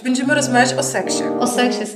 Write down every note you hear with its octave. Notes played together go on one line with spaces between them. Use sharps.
C3
A2 D3 A#3 D4 D#4 G4
G3 G#3 A#3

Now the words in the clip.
Będziemy rozmawiać o seksie. O seksie.